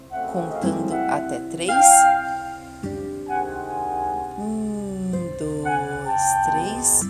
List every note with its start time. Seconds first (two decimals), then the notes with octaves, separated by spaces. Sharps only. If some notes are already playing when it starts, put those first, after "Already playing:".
0.11 F#2 C#3 F3 A3 C4 E5 F#5
0.51 D#5 F5
0.91 E5 F#5
1.69 F5 G5
3.28 C3 D#3 G#3 C4 F#5 G#5
3.67 F#5 G#5
5.64 F#5 G#5
6.04 G5 A5
6.43 B2 G#3 B3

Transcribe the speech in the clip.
contando até três. Um, dois, três.